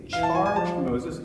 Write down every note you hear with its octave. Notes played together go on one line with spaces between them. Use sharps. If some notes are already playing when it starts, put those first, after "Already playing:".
E3 F5
A5
G#5
G#5
F3 A5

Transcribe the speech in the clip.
charged Moses